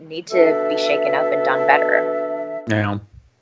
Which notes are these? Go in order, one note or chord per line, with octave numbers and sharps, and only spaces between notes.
B2 D4 A4 E5